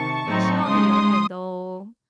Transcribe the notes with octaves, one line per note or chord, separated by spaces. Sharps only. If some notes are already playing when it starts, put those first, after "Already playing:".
Already playing: C3 D#3 A5 C#6
A2 F#3 C4 D#4
C#3 G#3 D#4 C6 D#6